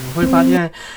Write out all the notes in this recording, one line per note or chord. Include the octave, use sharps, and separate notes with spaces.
C4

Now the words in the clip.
你会发现，